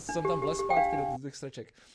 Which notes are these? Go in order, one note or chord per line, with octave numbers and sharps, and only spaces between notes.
D4
G4
G4
G4
G5
D4 F5
D4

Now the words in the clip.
jsem tam vlez zpátky do, do těch streček.